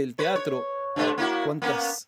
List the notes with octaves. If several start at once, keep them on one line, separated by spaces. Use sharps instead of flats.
B4 C#5
C#5
G2 C3 A3
A#3 E4 F#4
A#3 B3 C#4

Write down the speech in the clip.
del teatro cuántas